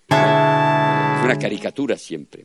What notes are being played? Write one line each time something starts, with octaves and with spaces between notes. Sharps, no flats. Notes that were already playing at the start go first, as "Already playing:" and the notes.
B2 D3 G#3 E4 C#5 E5 A5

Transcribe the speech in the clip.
¿ah? Eh, es una caricatura siempre.